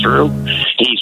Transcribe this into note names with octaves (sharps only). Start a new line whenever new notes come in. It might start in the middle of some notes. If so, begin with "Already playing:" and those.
Already playing: E2 C#3 G#3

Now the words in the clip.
through. He's